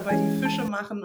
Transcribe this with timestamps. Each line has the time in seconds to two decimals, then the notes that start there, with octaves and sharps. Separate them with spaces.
0.09 E3 G#3 C#4 G#5
0.45 A5